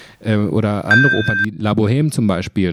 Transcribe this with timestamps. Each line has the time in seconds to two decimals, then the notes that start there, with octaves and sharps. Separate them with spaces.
0.91 G6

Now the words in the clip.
äh, oder andere Opern, die La Bohème zum Beispiel.